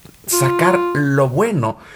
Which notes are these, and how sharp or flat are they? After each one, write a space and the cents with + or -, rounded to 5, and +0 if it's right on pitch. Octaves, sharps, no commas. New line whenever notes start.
F4 +5